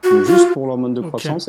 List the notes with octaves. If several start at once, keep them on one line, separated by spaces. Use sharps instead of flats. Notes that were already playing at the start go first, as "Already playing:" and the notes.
F#4
F4